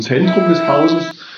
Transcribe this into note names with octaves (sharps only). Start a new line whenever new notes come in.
E4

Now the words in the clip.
Zentrum des Hauses,